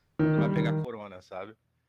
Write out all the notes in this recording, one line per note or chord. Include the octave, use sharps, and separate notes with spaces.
D#3
G3
D#3